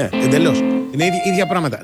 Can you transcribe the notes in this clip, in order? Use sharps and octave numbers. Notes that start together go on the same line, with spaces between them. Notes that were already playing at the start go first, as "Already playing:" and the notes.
A3 C4
F5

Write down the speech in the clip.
Ναι. Εντελώς. Είναι ίδια, ίδια πράγματα.